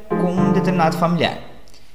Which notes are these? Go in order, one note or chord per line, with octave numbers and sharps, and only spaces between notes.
F3 G#3
D3 F3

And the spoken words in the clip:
com um determinado familiar.